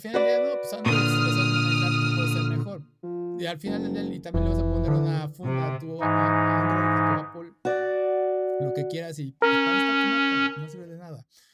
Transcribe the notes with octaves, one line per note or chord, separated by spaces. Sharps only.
F#4 B4 D5
A#2 D3 D#6 F6
F3
F#1
F1 E3
D3
C3
G#2 E3 D#4
F#4 D5
C#4 A#4